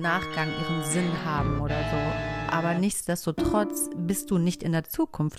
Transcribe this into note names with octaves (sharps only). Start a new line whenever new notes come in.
D#3 C#6
F#5
B2 F#3
A1 F2 C#3 D5
D#2 D3 E5 G#5 A5
D4 E4 F4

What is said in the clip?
Nachgang ihren Sinn haben oder so. Aber nichtsdestotrotz bist du nicht in der Zukunft,